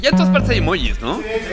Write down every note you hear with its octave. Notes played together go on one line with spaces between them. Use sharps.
F#3
G#1